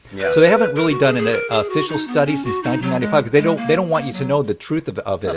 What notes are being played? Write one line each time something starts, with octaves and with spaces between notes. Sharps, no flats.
B4
A#4
F#4
G#4
G#4
A#4
G#4
F#4
D#4
B3
C#4
F#4
D#4
F#3
G#3
G#3
A#3
A#3
F#3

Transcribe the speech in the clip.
Yeah. So they haven't really done an uh, official study since 1995 because they don't they don't want you to know the truth of, of it.